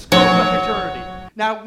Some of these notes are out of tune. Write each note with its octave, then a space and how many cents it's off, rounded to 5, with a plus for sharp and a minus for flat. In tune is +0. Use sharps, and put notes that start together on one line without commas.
F#3 +0 C#5 +15